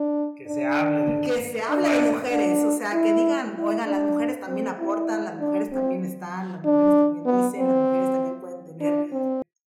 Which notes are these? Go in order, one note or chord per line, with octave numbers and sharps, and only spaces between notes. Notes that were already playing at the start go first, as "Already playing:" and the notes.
Already playing: D4
D4
D4
D4
E4
E4
D4
C4
E4
D4
C4
D4
B3
C4
D4
C4